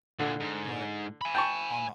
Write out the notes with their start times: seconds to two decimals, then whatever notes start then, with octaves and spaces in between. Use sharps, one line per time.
0.19 A#2 D3 A3
0.40 G#2
1.22 G#5 B5
1.35 G5 A5 C#6